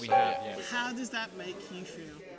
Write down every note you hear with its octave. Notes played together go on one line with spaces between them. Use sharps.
C5 C#5 G5 G#5